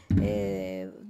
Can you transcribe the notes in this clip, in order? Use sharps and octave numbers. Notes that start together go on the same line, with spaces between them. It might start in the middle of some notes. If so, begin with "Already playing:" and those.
F#2
A3
E3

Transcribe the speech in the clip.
é,